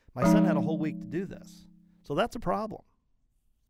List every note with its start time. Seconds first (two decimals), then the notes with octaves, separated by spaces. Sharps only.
0.22 F3 G#3 D#4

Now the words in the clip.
my son had a whole week to do this, so that's a problem.